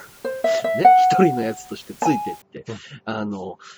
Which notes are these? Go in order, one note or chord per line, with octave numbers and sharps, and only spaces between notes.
C5
E5
E5
F#5
A5
G#5